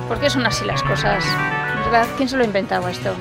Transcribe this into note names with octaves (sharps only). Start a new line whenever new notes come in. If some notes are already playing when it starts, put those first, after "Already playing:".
Already playing: B2
F#4
D5
C#3 C#5
C#3 A4
D3 G4
E3 E4
D3 F#4
G4
A4
B4
C#5
D5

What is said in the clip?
¿Por qué son así las cosas? ¿Verdad? ¿Quién se lo ha inventado esto?